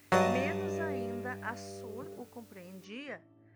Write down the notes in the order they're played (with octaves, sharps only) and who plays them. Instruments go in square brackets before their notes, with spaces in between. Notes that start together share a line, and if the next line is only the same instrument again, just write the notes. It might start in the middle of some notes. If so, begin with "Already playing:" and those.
[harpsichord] G2 D#5 A5 [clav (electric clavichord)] F#3